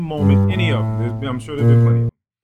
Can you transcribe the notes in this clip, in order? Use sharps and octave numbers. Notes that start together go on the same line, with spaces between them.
G2
A2
A#2